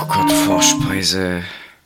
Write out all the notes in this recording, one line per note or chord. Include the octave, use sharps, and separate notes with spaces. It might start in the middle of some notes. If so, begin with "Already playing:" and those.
Already playing: D#3
A#5
D4
D#5
C4 A5